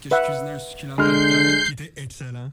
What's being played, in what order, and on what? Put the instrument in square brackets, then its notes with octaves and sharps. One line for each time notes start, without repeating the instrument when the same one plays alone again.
[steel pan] B4 E5 F#5
[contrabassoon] D3 [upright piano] G#3 F6 [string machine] G6 C7